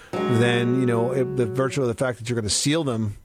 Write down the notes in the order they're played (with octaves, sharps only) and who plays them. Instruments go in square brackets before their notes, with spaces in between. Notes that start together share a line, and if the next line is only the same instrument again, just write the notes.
[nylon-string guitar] F#3 G#3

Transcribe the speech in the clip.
then you know it, the virtue of the fact that you're going to seal them